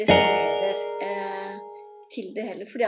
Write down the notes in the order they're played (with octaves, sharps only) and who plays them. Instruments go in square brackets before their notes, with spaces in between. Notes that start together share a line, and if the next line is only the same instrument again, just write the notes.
[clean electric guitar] G#4 A#4 [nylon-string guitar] D5 D#5 F#5